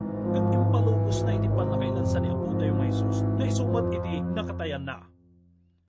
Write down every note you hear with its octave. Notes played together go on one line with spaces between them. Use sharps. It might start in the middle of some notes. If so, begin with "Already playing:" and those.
Already playing: G#1 G#2 E3
F3
E3
G#1 G#2
G#1 G#2 C3
F2 C3
G#1 G#2 F3
E3
F2 F3